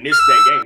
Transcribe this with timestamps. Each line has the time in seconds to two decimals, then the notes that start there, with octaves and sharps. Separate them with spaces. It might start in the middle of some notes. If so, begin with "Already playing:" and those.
0.12 F6
0.20 E6